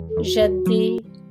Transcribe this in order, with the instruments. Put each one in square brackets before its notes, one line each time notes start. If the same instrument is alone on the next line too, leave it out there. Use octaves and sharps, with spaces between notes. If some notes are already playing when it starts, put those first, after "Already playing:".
Already playing: [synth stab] E2
[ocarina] A4
[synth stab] E2
[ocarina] F#4
[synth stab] D#2
F#3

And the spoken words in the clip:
جدي